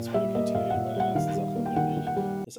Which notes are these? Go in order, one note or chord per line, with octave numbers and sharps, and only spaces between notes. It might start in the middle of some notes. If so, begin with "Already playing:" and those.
Already playing: A#2
G3 E5
A#3 D#5
A#2 F5
F#5
A#2
G3 F#5
D#3 F5
G3
A#3
G5
D#3 F#5
D#3
F#5
G3